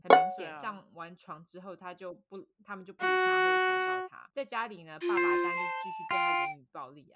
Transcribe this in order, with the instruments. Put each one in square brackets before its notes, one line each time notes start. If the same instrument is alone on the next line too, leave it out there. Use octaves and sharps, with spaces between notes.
[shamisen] C#5 F#5
[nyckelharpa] F#4
[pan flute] F4
[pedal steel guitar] C5
[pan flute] A5
[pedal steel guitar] F4 [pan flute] G5